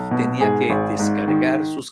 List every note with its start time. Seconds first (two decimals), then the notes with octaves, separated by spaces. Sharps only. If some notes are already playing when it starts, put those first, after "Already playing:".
Already playing: B1
0.11 B2
0.40 G#2 G#4
0.69 G#1
0.99 G#2
1.28 D#3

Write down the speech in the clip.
tenía que descargar sus